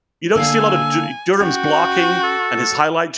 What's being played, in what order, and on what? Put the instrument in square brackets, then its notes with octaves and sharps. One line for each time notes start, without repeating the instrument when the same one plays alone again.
[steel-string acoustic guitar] D3 A#3 F5 [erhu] G#5 [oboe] E6
[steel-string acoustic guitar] C#4 [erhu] F#4 [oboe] G5
[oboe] A4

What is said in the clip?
you don't see a lot of Du- Durham's blocking and his highlights.